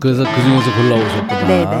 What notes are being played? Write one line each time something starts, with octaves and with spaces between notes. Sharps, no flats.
E4 A5
D2
D#4 C6
G3 A3
B4 F#5
C#4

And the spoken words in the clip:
그래서 그 중에서 골라오셨구나. 네, 네, 네.